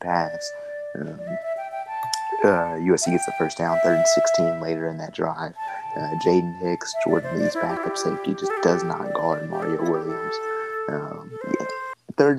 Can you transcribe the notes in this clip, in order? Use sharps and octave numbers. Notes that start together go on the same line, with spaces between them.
D5
D5
E5
E5
G5
G5
A5
E5
G5
E5
A5
G5
A5
A5
E5
D5
C5
D5
E4
G4
E4
G4
G4
A4
G4
D5
G4
A4
E4
G4
A4
A4
C5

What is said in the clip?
pass. Um, uh, USC gets the first down, third and 16 later in that drive. Uh, Jaden Hicks, Jordan Lee's backup safety, just does not guard Mario Williams. Um, yeah. Third